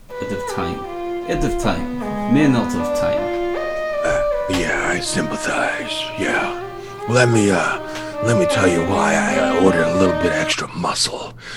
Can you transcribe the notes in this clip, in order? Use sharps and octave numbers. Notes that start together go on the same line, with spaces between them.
B4
G4
F4
F4
B3
G#3
B3
D4
F4
D#5
D5
B4
F4
D#4
D4
D#4
F4
G4
G#4
G4
D#4
D4
C4
G#3
C4
D4
D#4